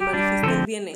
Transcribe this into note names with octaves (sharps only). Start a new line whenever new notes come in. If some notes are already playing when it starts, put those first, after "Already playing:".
Already playing: G4
G3 D4
D3 F3 C4 A4